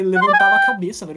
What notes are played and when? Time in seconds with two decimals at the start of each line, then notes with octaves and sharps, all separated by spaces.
0.16 F#5
0.22 C6
0.28 D5
0.34 G#5
0.40 G5